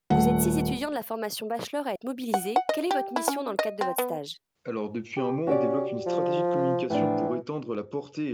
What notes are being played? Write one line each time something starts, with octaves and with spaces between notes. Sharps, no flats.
D#1 A3 F#5
F#5
F#5
D#5
G4
E4
C#4
D#5
C4
B3
G4
C#4 F#4 G4 D5
F3
A2 E3 F3 D4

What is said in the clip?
Vous êtes six étudiants de la formation bachelor à être mobilisés. Quelle est votre mission dans le cadre de votre stage? Alors depuis un mois, on développe une stratégie de communication pour étendre la portée et